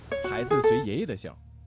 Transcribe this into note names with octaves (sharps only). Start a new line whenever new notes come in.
C#5
F#4
G#4
A4